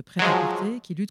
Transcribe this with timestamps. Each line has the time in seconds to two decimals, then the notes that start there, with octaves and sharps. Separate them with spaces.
0.19 F#3
0.22 G#3
0.25 F3